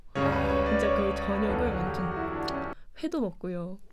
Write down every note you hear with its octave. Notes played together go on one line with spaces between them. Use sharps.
C#2 C#3 G3 C#5
B4
C#5
D5
C#5
C#5
C#5
B4
E2 D3 F#3 A4
F#4
G4
F#4
F#4
E4
D4
C#4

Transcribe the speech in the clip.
아, 진짜 거의 저녁을 완전 회도 먹고요.